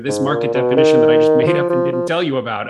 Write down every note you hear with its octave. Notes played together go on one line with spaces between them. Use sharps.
G#2
A#2
B2
D#3
D#3
F3
F3
F3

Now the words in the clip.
this market definition that I just made up and didn't tell you about.